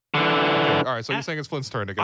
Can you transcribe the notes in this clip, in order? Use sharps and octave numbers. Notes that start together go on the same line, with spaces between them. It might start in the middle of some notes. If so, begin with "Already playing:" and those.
D3 E3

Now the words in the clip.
okay, all right. So you're saying it's Flynn's turn to get.